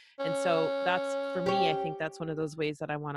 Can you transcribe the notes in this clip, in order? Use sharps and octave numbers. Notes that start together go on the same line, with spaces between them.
C#4
G4 C#5